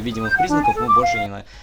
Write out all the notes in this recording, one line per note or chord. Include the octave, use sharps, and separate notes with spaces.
D#6
G6
F#5
D4
G#5
A4
D6
F5